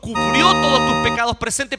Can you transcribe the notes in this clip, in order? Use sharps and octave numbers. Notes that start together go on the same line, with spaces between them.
D#2 A#5 D#6